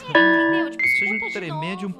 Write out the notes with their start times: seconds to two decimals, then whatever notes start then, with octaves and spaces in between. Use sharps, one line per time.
0.15 E4 D5 B5 G#6 A6
0.79 C7 C#7